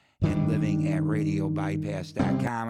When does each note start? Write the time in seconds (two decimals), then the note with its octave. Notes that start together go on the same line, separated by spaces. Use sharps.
0.21 G2 D#3 G3 D4
2.19 C3 G3 C4